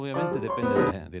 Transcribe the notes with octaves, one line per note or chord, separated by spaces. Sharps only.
F3 D5
G3
C#5 C6
B3 C4
B2 D3 F#3 G3 B3 D#4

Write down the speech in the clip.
obviamente depende de